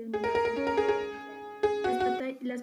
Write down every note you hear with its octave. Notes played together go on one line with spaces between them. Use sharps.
G#4
A#4
A#4
A#4
C#4
A#4
G#4
G#4
G#4
F#4
F#4